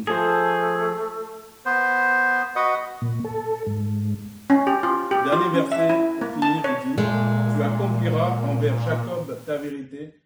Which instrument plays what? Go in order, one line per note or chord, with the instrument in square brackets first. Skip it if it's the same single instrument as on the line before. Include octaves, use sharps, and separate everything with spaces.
[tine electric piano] F3 A4 [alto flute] A3 [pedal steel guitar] G#4 C5
[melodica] B3 C5
F#4 B4 D#5 F#5
[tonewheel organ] A#2
A4
G#2
[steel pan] C#4
G4
F4
G4
F4
C#4
E5
E4
A#3
A5
C#5
[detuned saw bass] A#2 [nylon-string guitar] G#3 A3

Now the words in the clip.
Dieu. Le dernier verset, pour finir, il dit, Tu accompliras envers Jacob ta vérité,